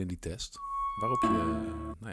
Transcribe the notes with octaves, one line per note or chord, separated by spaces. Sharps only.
C#6
A2 E4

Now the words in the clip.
in die test, waarop je nou